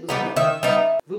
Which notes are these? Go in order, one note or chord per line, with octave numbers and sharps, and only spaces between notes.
G3 B3 D#4
D#3 E5
G3 B3 D#4